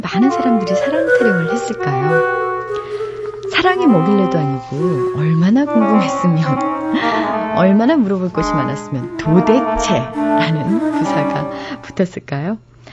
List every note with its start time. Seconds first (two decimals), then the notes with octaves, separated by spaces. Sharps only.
0.13 G4
0.21 F#4
0.30 F4 A4
0.67 D5
0.80 C#5
0.93 C5
1.06 B4
1.19 F#4 A#4
1.49 G4
1.79 F#4
1.91 G4
2.02 F#4
2.09 B4
2.34 A#4
2.39 A4
2.68 G#4
2.91 G#4
2.99 A4
3.21 G#4
3.43 G4
3.66 G4
3.77 B3
3.88 C4 G4
4.78 F#4
5.66 D4 E4
5.80 C#4
5.93 C4
6.05 C#4
6.45 C4
6.56 C#4 D#4
7.01 A#3
7.11 A3
7.22 G#3
7.33 A3
8.35 G#3 D4
9.01 F4
9.13 E4
9.25 A3 D#4
9.35 A#3
9.45 A3
9.55 A#3
9.65 A3
9.76 A#3
9.86 A3
10.15 A3 D4
10.68 E4
10.79 D#4
10.92 D4
11.04 G3 C#4